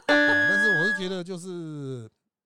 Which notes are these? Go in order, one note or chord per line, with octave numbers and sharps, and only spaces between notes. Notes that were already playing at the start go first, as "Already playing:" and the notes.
D4 G#6